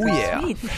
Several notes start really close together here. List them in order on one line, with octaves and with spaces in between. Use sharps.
G6 D#5 G5 C#6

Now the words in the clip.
tout de yeah. suite.